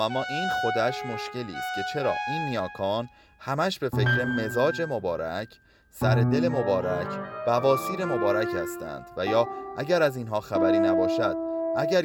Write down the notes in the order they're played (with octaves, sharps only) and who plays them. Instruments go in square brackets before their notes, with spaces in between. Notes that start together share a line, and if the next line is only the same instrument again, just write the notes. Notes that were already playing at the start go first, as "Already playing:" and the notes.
[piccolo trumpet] F#5
G#4
F#5
G#5
[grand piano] B2
G6
B2
[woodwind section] A4 D5 G#5 A#5
A2 D3 G3 G#3
G3
D#5
F2 A2 E3 A#3 D6
F4
[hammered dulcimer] G4
E4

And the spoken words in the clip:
اما این خودش مشکلی است که چرا این نیاکان همش به فکر مزاج مبارک سر دل مبارک بواسیر مبارک هستند و یا اگر از اینها خبری نباشد اگر